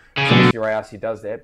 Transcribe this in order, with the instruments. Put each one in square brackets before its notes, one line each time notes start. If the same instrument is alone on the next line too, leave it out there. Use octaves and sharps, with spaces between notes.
[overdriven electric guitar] C#3
[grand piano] B2 F#3 [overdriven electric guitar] D3